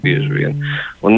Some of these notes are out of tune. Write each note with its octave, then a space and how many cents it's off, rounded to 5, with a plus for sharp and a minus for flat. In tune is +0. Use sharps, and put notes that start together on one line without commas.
D3 -30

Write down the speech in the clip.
bieži vien. Un,